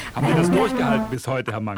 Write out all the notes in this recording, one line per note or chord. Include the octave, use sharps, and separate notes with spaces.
D3
E3
F3
C4
C4
B3
A3